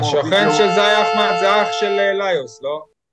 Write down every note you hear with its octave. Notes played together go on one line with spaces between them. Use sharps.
A4 F5